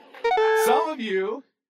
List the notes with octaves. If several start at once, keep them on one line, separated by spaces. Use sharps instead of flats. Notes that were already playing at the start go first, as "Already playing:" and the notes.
A#4
F#5
A4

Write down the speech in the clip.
Some of you